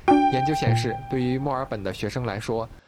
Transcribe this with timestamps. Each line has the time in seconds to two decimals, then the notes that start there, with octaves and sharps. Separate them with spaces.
0.08 D4 F#4 G5
0.67 A#2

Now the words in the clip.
研究显示，对于墨尔本的学生来说，